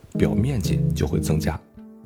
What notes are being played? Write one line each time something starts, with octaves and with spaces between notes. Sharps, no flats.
D#3 G#3
C#2
C#3 E3
D#2
D#3 G#3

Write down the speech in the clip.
表面积就会增加。